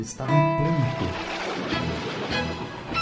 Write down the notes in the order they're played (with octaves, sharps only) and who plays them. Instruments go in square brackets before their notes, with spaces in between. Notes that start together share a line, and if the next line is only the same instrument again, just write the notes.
[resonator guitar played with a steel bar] F#2 E4